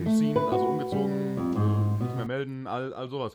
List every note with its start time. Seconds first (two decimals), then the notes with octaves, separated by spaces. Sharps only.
0.06 A3
0.36 B4
0.52 F#4
0.92 G3
1.37 F2
1.55 G#2
2.01 B2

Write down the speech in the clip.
Umziehen, also umgezogen, äh, nicht mehr melden, all, all sowas.